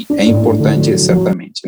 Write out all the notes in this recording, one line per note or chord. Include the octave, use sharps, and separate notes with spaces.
D4
A2
A2
D3
F#3
F#3
F#3